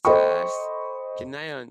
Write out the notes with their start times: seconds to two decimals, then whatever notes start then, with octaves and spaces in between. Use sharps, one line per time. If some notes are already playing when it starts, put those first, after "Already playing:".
0.05 A4 C5 D#5 G5 B5 C#6